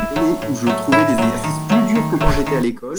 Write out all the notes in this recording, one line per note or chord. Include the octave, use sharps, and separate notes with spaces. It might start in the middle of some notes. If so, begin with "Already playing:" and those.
Already playing: E4
F#3 A3
A2
F#3 A3
A2 E4
F#3 A3
D#3
F#3 A3
D#3
F#3 A3
D#3